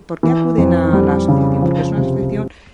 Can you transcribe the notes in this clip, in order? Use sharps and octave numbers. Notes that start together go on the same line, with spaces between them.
E3
F2
G3
C#3
F3
C3